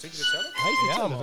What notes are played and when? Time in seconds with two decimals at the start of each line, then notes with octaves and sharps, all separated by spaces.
0.22 F#6
0.56 C6